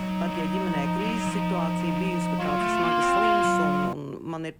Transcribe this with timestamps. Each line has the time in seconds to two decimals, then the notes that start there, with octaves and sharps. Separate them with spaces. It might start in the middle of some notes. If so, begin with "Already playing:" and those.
Already playing: F#3 D#4
0.30 F#3
0.71 F3
0.99 F#3
1.27 F3
2.39 F#3 F4
2.60 A3
2.82 A#3
3.03 C4
3.24 A#3
3.44 F#3
3.66 F#3